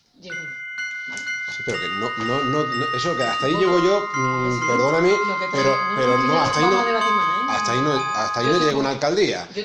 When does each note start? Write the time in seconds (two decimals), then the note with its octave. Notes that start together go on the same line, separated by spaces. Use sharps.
0.30 F#6 C7 F#7
0.78 F#6 C7 F#7
1.27 F#6 C7 F#7
1.74 D#6 A#6 F7
2.21 D#6 A#6 F7
2.70 D#6 A#6 F7
3.17 D#6 A#6 F7
3.65 C6 F6 C7
4.14 C6 F6 C7
4.62 C6 F6 C7
5.10 C6 F6 C7
5.57 C6 D#6 G#6 C#7 F#7
6.05 C6 D#6 G#6 C#7 F#7
6.53 C6 D#6 G#6 C#7 F#7
7.01 C6 D#6 G#6 C#7 F#7
7.49 G#5 D#6 G#6 D#7
7.96 G#5 D#6 G#6 D#7
8.44 G#5 D#6 G#6 D#7